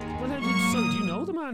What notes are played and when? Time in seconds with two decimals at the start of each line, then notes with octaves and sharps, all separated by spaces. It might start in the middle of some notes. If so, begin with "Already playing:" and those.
Already playing: D#2 D#3 G#3
0.38 G#2 F#3 A#3 C#6
0.74 D#6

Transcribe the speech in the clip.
Well, how did? Sorry, do you know the man?